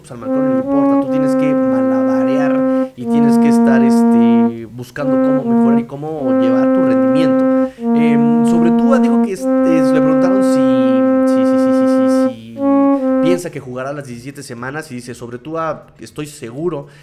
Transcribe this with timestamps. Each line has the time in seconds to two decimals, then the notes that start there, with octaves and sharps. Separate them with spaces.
0.24 C4
0.64 C#4
1.04 C4
3.03 A#3
5.01 C4
5.42 A#3
6.21 C4
7.80 A#3
9.40 C4
12.58 C#4
12.98 C4